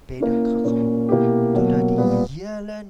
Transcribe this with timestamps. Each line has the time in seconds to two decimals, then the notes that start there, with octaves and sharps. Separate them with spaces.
0.19 A#3 C#4 E4
0.64 A#2 A#3 C#4
1.09 B2 A#3 E4 G4
1.54 B2 F#3 A#3
1.98 A#2 G3 B3